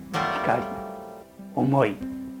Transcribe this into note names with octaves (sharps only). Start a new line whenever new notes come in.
F#3 G3 A3 F4 A#4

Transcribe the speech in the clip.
光思い